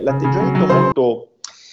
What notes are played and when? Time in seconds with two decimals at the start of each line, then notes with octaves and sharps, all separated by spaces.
0.09 C#3
0.24 C#3
0.40 F#3
0.55 F#3
0.70 C#3 C5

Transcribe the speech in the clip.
l'atteggiamento molto,